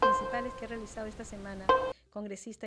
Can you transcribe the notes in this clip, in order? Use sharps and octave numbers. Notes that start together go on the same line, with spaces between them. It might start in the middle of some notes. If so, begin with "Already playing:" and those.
C5
C5